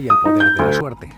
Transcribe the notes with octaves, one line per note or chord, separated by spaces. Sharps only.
D#6
D#4
G6
D2